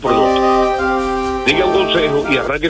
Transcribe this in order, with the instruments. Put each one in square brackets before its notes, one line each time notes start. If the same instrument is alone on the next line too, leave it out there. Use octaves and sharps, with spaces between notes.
[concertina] C4 G4 D#5
D5
D#5
G5
C4 G4 F5
G5
G5
G5
A5
A3 D#4 G4 G5
A3 D#4 G4 F5